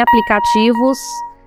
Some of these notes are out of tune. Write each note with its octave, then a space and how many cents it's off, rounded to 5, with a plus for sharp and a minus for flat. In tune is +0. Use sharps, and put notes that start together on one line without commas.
A#5 +30
A#5 +30